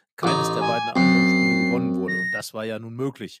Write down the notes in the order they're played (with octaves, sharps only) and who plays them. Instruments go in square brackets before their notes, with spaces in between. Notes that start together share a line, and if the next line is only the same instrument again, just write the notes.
[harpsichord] A1 D#4 [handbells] D6
[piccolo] G#5
[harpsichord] F#2 [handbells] C4 [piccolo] C7
[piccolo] A#6